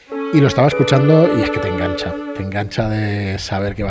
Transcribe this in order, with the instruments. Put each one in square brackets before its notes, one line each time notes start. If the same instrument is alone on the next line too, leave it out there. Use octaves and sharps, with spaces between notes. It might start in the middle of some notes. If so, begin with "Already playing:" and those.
[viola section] C#4 [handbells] A4
[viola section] D4 A4 [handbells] G#4 B4 D7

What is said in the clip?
Y lo estaba escuchando y es que te engancha, te engancha de saber qué va